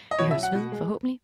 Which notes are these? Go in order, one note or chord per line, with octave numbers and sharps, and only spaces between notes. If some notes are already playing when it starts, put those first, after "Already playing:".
D#5
B2 C#5
E5
F#3
F#5
B2
G#3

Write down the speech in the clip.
Vi høres ved forhåbentlig.